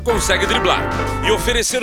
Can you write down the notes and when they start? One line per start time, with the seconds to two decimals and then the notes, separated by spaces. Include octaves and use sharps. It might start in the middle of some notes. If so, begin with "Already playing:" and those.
0.09 E2 A4
0.32 C3 F3 A3 D4
0.54 E2 G4
0.76 C3 F3 A3 D4
0.99 C3 A4
1.22 F3 A#3 E4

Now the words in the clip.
consegue driblar e oferecer